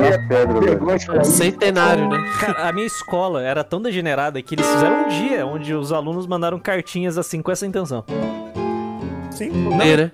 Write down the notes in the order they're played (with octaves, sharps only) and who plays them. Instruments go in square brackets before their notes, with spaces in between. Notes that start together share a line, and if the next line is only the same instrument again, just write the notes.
[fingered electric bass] A#2 [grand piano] A#6 B6
[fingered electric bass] F2 [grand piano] E5 A5
[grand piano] D3 F#3 C4 [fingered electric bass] A#3
[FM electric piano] G#3 B4 G5
D#6 A#6 B6
[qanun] D4 G#4 A#4
[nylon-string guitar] D3 F#3 A3 C#4
E4
A2 F4 G4 G#5
F2 C#3
F2 C3 F3
A#2 C#4 D4 G4 C#5 G5